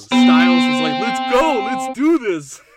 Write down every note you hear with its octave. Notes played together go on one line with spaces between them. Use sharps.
B3 C4